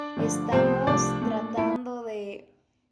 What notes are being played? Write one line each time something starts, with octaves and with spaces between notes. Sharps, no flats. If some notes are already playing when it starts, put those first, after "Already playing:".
Already playing: D4 D5
G2 D3 F3 A3
C2 C3 F3 A3 C4 C5
C2 C3 F3 A3 D4 D5
A#2 A3
A#2 A3 E4 E5